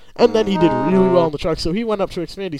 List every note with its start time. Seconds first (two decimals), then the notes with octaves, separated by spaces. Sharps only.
0.18 G#2
0.54 G#3 D#4
0.90 C3